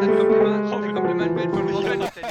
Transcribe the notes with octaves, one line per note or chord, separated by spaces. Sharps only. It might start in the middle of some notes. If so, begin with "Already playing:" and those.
Already playing: G3 G#3
A3
A3
G#3
G#3
F#3
F3
E3
F3
G3